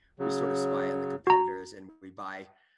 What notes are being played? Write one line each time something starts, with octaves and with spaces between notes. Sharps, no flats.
C#3 F#3
F#4 A#5